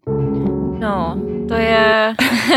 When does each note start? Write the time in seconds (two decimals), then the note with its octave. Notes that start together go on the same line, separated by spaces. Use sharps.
0.07 C#2 A4
0.25 C#2
0.43 F#3
0.61 D#2
0.79 A3
0.97 D#2
1.15 F#3 G#4
1.33 D#2
1.52 D#2
1.70 G#4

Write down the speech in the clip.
No, to je...